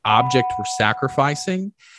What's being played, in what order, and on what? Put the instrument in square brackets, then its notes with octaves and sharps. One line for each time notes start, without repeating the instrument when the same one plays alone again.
[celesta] F#5 B5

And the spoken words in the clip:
object we're sacrificing,